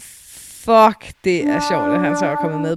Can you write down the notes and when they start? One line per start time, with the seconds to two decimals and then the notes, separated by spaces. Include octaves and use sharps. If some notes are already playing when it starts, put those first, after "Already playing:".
1.39 D4